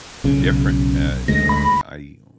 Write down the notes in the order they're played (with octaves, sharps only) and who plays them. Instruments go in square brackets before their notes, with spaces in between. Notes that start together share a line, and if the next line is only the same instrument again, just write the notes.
[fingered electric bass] B1 C#3
[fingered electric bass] D2 G#3 [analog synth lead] A#6
[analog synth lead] B5